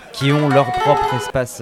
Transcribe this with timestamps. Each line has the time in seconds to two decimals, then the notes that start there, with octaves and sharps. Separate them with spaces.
0.21 C#4
0.30 D4
0.39 E4
0.51 F#4
0.74 F#4
0.80 A4
0.85 G#4
0.97 G#4
1.03 A4
1.08 B4